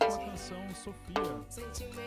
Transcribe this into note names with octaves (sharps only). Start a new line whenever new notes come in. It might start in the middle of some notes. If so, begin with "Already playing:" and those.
G3 A4 F5
D3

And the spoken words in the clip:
com a canção Sofia.